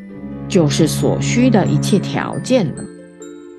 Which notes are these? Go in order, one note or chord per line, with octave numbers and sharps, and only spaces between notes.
C#2 C#3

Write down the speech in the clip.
就是所需的一切条件了。